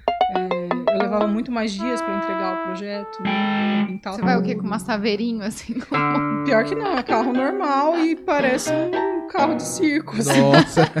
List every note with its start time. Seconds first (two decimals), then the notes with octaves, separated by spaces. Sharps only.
0.08 F5
0.21 F#5
0.35 F#4
0.51 C5
0.71 B3
0.87 E5
1.00 A#3
1.21 E4
1.81 E4
2.94 A4
3.26 G#3 G5
4.22 C#3 F#3
5.94 D3 E6 F6
7.09 F4 G4 A4
7.35 C4 F#4 C#5
8.39 E3 F3 A#3 C#4
8.66 C3 D#4
8.93 E4 G4 C#5 A5 A#5
9.38 F2 A#2 F#3 B3 D#4